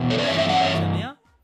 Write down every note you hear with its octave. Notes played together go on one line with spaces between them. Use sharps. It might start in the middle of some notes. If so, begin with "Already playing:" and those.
Already playing: E2 B2
A4 C#5
B4 D5
G2 E3 C#5 E5
C#5 E5
D5 F#5
C#5 E5